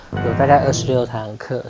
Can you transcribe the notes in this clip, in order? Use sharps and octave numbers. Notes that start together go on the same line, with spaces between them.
G1 F2 A#2 E3 F3 F#5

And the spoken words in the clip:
有大概二十六堂课。